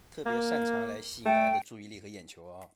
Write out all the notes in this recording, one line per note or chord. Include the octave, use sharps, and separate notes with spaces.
A#3
A3 G5